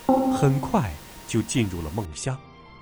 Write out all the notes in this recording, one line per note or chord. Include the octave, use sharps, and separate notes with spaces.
C4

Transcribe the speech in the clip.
很快就进入了梦乡，